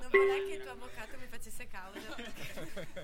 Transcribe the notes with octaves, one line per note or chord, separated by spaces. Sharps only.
G4 B6 C7